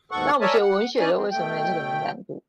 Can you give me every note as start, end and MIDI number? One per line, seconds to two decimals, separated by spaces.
0.11 0.30 39
0.11 0.30 44
0.11 0.30 47
0.11 0.30 69
0.11 0.30 78
0.11 0.30 85
0.41 0.57 70
0.41 0.57 73
0.41 0.57 74
0.41 0.57 76
0.41 0.57 80
0.41 0.57 81
0.60 0.89 78
0.99 1.10 61
0.99 1.10 63
0.99 1.10 74
0.99 1.10 80
1.15 1.26 53
1.15 1.26 60
1.31 2.12 47
1.31 2.12 57
1.31 2.12 79